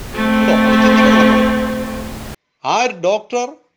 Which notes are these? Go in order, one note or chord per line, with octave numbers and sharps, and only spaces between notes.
A3 C4